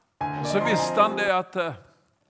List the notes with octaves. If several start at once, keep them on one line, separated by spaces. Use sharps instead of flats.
D2 G#5
A#3 D5
D#5
F3 A#5 C6
C4 G#5
G3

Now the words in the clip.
Og så visste han det at eh,